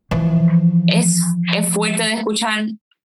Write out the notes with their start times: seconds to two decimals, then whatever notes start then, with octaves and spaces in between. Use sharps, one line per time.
0.11 E3 F3